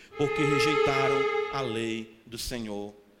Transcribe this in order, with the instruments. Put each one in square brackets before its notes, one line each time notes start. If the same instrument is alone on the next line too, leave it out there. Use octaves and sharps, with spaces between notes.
[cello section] G#4 A4